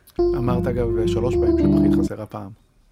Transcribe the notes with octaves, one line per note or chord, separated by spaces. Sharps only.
G1 F4
G2 F3
G1
G2 F3
D2 F4
E4
D3 G3 D4
E4